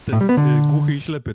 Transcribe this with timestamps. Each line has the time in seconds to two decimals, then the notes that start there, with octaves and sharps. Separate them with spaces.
0.12 A2
0.21 G3
0.29 B3
0.37 D3